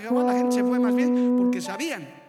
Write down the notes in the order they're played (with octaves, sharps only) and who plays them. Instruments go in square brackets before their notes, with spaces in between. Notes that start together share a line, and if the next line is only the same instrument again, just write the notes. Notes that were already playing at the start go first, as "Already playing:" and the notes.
[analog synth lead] B3